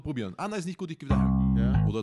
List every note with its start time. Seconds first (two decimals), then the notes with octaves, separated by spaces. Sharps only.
1.10 C2
1.74 G#1